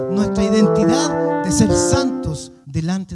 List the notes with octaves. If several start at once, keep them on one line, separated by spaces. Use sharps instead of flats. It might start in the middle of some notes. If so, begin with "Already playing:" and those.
Already playing: C3
G3
A3
E3
E3
D4
D4
D4
F3
C4